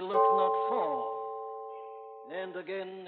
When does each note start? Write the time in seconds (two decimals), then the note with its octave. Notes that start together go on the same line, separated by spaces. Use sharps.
0.13 A4 C#5 G5 C6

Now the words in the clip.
look not for. And again